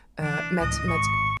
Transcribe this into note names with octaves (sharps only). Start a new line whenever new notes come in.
E3 D4
C#2 A2 D#5
G#1 C#6